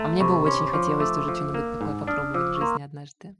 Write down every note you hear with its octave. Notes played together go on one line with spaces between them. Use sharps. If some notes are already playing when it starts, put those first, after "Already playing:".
Already playing: A3 A#5 C6
C3 B5 C#6
C#6
C#4 C6 D6
F3 C6 D6
A3 D6 E6
F3
A#3
G#2
D4 D#6 F6
F3 D6 E6
C#6
A#3 A#5 C6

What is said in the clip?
А мне бы очень хотелось тоже что-нибудь такое попробовать в жизни однажды.